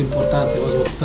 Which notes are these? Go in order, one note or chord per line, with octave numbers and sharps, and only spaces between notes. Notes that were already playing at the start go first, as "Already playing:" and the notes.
D5
A3 C5
A#4
A3
C5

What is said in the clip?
importante poi soprattutto